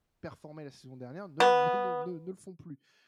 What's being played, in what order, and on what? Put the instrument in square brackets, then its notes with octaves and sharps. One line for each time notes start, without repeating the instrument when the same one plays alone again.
[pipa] B3